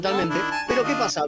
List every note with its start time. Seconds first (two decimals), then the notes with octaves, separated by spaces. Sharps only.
0.05 A4
0.30 D#3 D4 E4
0.51 G#5 A5
0.68 G#3 F#4
0.83 D4 F4 D#5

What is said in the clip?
Totalmente. Pero ¿qué pasa?